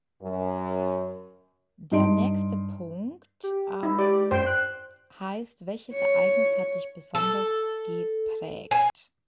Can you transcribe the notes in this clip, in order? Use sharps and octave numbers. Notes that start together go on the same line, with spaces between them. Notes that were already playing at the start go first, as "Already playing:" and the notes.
F#2
G2 D#4 C6 D7
G4
D#4 E4
G4 D5
F#2 C5 G5
F#6
C#5
A4
G#5